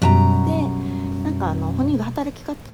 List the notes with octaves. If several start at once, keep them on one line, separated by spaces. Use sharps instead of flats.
F#2 B2 G3 A5 A#5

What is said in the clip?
でなんかあの本人が働きか